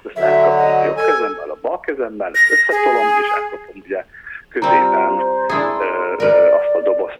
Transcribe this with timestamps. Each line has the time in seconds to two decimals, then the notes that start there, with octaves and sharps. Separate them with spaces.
0.16 D3 F#3 E5
0.58 D#5
0.97 A4 G#5
2.35 A#6
2.71 G#4
4.62 G3 C4 F4 A#5
5.18 C5
5.49 D4 E4 G#4 C6
6.20 A#4 B4 D5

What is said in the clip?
ezt elkapom a jobb kezemmel, a bal kezemmel, ezt összetolom, és elkapom ugye középen ö, ö, azt a dobozt,